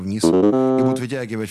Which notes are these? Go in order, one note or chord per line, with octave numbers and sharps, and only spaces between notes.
E2
F#2
G#2
C3